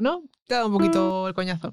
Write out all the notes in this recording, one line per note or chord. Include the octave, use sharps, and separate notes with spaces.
E4